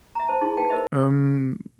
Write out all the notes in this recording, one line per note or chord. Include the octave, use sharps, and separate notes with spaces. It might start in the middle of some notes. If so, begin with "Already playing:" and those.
E5 A#5
C5 A5
D#4 E4 G#4 C6
B4 F5 G5 A5
A#4 C5 D#5 E5 B5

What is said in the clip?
Ähm,